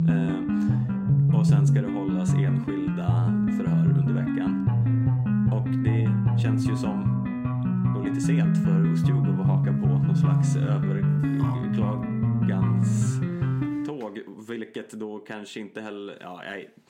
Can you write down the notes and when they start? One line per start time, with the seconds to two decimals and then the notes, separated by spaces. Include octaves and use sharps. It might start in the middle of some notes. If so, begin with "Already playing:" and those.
Already playing: E3
0.09 B3
0.28 D4
0.49 G#3
0.68 B2
0.89 G3
1.09 C#3
1.29 E3
1.48 C#3
1.68 A#3
1.87 D4
2.08 F#3
2.28 C#3
2.48 A#3
2.68 D4
2.87 F3
3.08 A#2
3.27 G#3
3.47 B3
3.66 E3
3.87 C#3
4.07 A#3
4.27 C#4
4.46 G3
4.66 A#2
4.86 C4
5.06 B2
5.26 G#3
5.46 B2
5.66 C4
5.86 A#2
6.06 G3
6.25 A#2
6.45 C4
6.65 B2
6.85 G3
7.05 B2
7.25 B3
7.44 B2
7.65 F#3
7.84 B2
8.04 C#4
8.24 E3
8.45 G#3
8.64 E3
8.84 B3
9.04 C#3
9.24 F#3
9.44 C#3
9.64 G#3
9.84 C#3
10.03 E3
10.23 C#3
10.43 B3
10.63 D3
10.82 G3
11.03 D3
11.23 C#4
11.43 B2
11.63 G#3
11.82 B2
12.03 A3
12.22 A#2
12.42 F#3
12.62 A#2
12.82 G#3
13.01 C3
13.22 F3
13.41 C3
13.61 D4